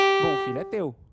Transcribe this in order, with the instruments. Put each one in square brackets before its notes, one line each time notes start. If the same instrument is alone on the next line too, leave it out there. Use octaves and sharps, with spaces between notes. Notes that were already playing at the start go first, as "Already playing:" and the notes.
Already playing: [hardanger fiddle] G4